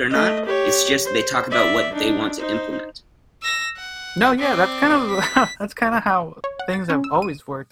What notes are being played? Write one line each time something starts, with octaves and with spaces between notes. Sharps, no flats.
A3 D#5
G4 C#5
C5
D5 E5
D4 D#4
D#4 C5
E6 A#6
F#5
C4 D5
B6
C#5
F#5
A6
C#4
E6
D#7